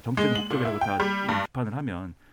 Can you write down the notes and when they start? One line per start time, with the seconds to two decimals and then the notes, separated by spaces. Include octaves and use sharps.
0.17 G#3
0.35 F#7
0.50 A#2
0.65 E4
0.81 G5
1.00 G3
1.29 G2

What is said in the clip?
정치적인 목적이라고 다 이 비판을 하면